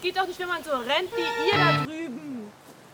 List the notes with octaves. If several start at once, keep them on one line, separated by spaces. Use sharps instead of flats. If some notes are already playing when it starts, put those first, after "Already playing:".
A#4 A5 A#6
G#2 D3 E5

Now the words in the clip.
geht doch nicht, wenn man so rennt wie ihr da drüben.